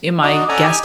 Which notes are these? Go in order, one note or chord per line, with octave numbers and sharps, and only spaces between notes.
D4 D#4 F#4 D#5
C#4 A4 D5 F#5 G#5 A#5
D#4 G4 G#5